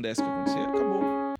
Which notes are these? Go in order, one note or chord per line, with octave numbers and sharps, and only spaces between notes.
C#4
C#4
G#4
C#4